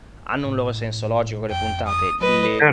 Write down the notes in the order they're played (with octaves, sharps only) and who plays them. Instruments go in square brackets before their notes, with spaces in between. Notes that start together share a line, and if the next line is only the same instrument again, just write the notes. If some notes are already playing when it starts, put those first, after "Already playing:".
[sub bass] A2
[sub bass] F2 [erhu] G5
[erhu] D#6
[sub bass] F#3 [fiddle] B4 [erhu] D#5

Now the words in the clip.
hanno un loro senso logico quelle puntate. Le- Certo.